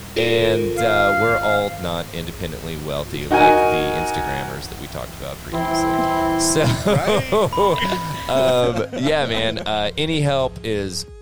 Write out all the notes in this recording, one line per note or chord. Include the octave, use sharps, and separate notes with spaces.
F4 A4 A#4
F5
D#4 F#4 A#4 G#5
E3 C4 E4 C6
B5